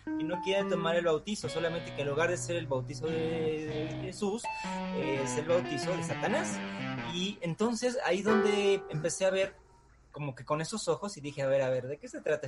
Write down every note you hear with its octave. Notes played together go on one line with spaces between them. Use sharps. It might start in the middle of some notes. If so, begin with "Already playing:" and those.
D#4
A5
G3
B2 C#5
B2 F3
C2 D#4
A5
F#3
D#4
B2
B2
F4
E3
D3
G#2
G2
C3
A#2
F#4 G4 A4 B4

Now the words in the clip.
y no quiere tomar el bautizo, solamente que en lugar de ser el bautizo de, Jesús, es el bautizo de Satanás. Y entonces ahí donde empecé a ver como que con esos ojos y dije, a ver, a ver, ¿de qué se trata